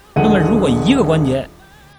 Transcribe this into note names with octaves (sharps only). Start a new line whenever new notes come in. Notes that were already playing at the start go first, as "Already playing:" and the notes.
D#1 A#1 D3 G#3 F#5 D#7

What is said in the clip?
那么，如果一个关节